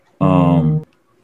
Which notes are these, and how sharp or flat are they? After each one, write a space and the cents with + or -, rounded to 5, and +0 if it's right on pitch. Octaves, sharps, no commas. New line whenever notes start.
D#3 -20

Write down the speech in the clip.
um